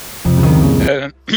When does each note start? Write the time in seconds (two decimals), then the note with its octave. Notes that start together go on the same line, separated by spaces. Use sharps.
0.25 F2 C3 F3
0.37 C#2 C#3
0.43 D#3
0.49 C2 C3
0.61 A#2 C#3